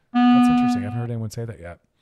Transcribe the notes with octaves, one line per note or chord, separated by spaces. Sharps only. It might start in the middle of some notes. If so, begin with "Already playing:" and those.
B3